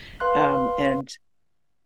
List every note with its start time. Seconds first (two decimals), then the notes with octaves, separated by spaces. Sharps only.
0.20 B4 F5 C6 F#6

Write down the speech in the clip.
Um, and